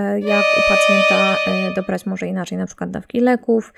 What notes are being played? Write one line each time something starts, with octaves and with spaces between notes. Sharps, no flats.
D5 D#5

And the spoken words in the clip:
jak u pacjenta dobrać może inaczej, na przykład dawki leków.